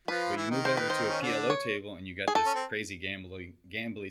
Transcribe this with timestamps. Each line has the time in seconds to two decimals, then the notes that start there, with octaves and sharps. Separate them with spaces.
0.08 F3 F4 B4
0.36 E3 E4
0.51 D#3 D#4
0.65 C5
0.77 B4
0.90 C5
0.96 C4
1.09 C#4
1.21 D3 D4
1.50 C#5
2.28 G#4
2.35 A4
2.46 C#4
2.55 C4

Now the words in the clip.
But you move over to a PLO table and you got this crazy gambling gambly